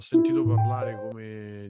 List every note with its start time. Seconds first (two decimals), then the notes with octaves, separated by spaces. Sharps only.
0.14 E4
0.45 A2
0.57 G5
0.82 C5